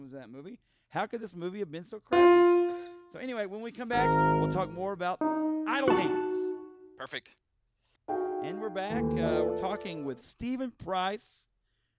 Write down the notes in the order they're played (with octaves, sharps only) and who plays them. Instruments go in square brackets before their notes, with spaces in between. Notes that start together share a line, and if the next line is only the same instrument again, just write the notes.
[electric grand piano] F4
[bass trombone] G#1 [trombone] A#4
[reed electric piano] D#4
[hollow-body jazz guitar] F#4 A5
[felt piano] D#4 F#4 G#4 F5 G5
D#2 A#2 E3 A3
F4 A4 B4 D5 E5